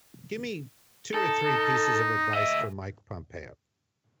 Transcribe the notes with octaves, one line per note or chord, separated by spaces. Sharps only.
D#4 A4
D#4
D2 D#5 E5